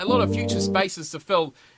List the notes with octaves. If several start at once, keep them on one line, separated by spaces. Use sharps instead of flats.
G2
A#3
G3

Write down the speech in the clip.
a lot of future spaces to fill